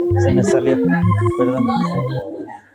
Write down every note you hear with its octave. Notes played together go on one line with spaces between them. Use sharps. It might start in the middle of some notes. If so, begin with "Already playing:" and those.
Already playing: F4
G2
G3
G#4
F4 G4
C4 G#4
A#4
F3 G#5
G#2 C6
F4
C#6
C4
A#3 C#6
F3 C#6
C6
C3